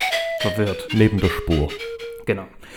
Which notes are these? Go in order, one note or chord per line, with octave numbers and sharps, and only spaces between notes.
F#5
E5
D#5
B4
D#4
E4
A#4
G#4
G#4
G#4
A#4
A#4